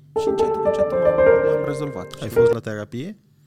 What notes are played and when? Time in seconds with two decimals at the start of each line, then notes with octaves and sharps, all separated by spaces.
0.16 A4
0.27 G4
0.39 A4
0.65 D5
0.79 D5
0.92 C5
1.05 D5
1.18 C5
1.26 A#4
1.31 C5
2.36 A#4